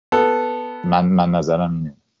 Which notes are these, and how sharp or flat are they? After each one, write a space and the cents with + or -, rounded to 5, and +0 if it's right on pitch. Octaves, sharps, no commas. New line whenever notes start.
B3 +0 A4 +0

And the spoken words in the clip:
من من نظرم اینه.